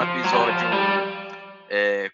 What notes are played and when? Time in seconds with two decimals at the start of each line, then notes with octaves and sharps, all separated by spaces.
0.01 F3
0.24 F#3
0.33 G3
0.40 F#3
0.48 F3
0.72 G3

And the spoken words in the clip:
o episódio é,